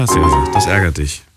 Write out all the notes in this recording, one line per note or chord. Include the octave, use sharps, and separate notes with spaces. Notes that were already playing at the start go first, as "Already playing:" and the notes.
D#2 C#3 F#3 C6
C6
A#5
G#5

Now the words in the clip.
Hast du gesagt? Das ärgert dich.